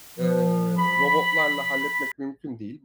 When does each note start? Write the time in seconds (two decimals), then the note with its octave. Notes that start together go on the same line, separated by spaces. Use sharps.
0.18 F3
0.78 B5